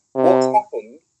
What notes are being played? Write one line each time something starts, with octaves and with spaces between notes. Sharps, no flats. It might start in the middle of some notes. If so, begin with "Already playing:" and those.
C3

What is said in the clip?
what's happened